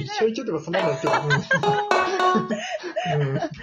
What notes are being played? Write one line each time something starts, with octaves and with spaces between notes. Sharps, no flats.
E4
E4
G#4
F#4
F#4